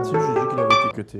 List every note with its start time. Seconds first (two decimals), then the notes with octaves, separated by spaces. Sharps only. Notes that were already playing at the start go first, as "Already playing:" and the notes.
Already playing: F#4
0.14 A4
0.36 G4
0.58 C#5
0.71 D6